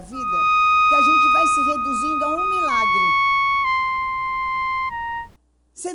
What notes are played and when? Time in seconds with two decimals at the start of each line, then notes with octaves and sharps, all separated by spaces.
0.15 D#6
1.74 D#6
2.37 D#6
2.69 C#6
3.65 C6
4.91 A#5